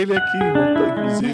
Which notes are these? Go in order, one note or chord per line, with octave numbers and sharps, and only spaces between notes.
F#5
G#4
D4
E4
G#3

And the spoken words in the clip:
ele aqui, monta- inclusive,